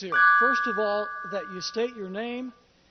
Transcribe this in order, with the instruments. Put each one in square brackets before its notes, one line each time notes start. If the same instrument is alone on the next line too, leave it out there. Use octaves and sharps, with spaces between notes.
[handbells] D6 F#6 G#6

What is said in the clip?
here. First of all, that you state your name,